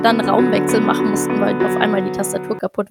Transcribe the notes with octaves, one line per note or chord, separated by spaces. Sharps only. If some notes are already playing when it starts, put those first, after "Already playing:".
Already playing: D3 F#3
B3
D3
F#3
D3
B3
D3
F#3
D3
B3
D3
F#3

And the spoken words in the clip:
dann Raumwechsel machen mussten, weil auf einmal die Tastatur kaputt